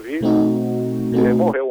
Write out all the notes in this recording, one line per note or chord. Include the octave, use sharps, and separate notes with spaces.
B2 A3 C4 D#4 F#4
B2 A3 C4 D#4 F#4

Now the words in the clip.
vive, eh, morreu